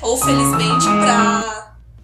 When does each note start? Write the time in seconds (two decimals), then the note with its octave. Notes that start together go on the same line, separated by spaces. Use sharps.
0.22 C#3 D#6
0.38 C#6
0.53 E3 E6
0.70 D#6
0.86 G#3 D#6
1.01 D#6
1.18 E6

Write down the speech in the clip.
Ou felizmente, pra